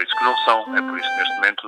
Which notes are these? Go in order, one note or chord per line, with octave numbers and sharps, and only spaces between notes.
A5
C4
G5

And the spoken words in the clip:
isso que não são. É por isso que, neste momento,